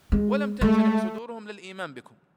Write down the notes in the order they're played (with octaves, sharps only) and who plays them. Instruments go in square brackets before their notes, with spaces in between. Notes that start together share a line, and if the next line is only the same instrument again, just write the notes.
[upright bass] G#3
[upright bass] G#3 [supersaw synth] A3